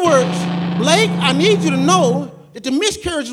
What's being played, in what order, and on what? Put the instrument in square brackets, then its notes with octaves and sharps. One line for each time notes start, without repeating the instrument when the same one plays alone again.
[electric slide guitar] D3 F3 F#4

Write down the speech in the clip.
words, Blake, I need you to know that the miscarriages